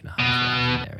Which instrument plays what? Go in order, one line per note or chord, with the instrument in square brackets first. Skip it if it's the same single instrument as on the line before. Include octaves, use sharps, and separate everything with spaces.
[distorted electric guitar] B2